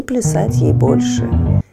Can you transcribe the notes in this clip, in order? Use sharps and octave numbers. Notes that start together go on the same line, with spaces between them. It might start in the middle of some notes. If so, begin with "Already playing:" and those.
D#3
B2
A#2
B3
A#2
E2
G1